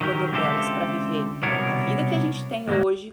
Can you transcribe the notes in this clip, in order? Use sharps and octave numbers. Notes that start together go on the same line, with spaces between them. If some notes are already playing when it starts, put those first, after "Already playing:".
D#3 F#3 G4 A#4
C#2 D3 C4 G4 A4 E5
C2 B2 B3 D4 A#4 C#5
D#2 G#2 D3 F#3 A#3